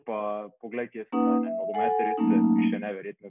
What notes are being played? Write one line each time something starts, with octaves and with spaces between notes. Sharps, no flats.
A#3 C#4 D#4 B4 F#5 D#6
E5
A4 F#5 G#5
F#3 A3 A#3 C#4 D#4